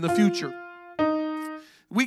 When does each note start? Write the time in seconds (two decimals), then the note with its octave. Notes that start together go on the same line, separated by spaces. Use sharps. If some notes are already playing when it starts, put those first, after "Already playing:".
0.08 F4
0.99 D#4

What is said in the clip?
the future we